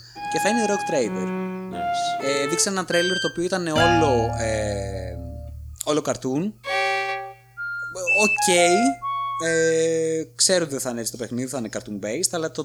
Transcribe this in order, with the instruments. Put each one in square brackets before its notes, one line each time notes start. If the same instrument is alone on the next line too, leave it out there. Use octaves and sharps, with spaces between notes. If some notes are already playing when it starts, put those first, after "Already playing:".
[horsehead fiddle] G#5
F#3
F5
A4
[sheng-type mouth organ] G6
[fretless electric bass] D1 A2 B3 [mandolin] D5 F5 G#5
[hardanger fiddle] G4 C#5
[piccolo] F6
E7
G#5
F5
C#6
G6